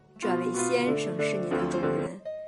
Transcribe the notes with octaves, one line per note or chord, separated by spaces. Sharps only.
B2 B3 F4
B2 B3 F4
D3 A3 D4
D3 A3 D4
D2 D3 F3 C4
D3 F3 C4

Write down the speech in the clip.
这位先生是你的主人，